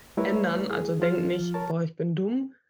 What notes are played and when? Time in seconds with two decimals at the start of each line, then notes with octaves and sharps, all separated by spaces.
0.17 G3 A3 E4 A#4 B4 C#5
0.70 G#4
1.00 F3 F4 F6
1.54 A#4 C#5 A5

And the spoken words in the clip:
ändern. Also denk nicht, boah, ich bin dumm,